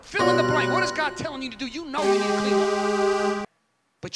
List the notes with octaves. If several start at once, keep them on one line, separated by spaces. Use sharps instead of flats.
B2 G3 F4 C#5 D5 C6 F#6 A#6
G#3 G4